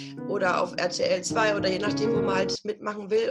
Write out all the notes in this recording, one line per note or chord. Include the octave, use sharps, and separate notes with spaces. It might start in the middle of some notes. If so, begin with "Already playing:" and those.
Already playing: C#3
D#3 B3
A#1
D#3
A#1
B1 D#3 D#4
B1
B1 C#3 C#4
A#3 A#4
B1